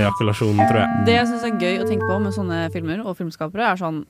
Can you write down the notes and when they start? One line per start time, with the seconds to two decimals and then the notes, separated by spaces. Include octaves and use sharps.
0.06 B5 D6
0.59 A#3 E5 G5
1.78 G2 A4
2.00 A5 C#6 G6